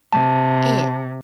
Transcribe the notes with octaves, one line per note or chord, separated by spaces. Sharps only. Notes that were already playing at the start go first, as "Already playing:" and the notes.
C3 A5